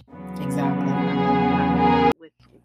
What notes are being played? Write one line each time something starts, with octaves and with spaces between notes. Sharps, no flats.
E2 C#3 F#3 B3
G#4
G#4 A#4